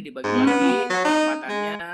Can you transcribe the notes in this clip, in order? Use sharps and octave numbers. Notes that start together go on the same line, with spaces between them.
G#2
B3
F#3
D#4
G#3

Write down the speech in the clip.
Hmm. dibagi-bagi penempatannya